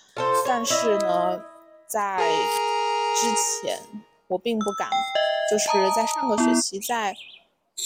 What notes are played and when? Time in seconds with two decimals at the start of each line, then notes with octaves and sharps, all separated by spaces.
0.17 F4 A4 C5
0.45 C#5
0.70 E4 D#5
2.18 G#4 A#4 A#5
4.61 E6
4.92 G5
5.15 D#5 E5
5.68 A5 A#5 D#6
6.38 B3 E4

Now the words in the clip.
但是呢，在之前我并不敢，就是在上个学期，在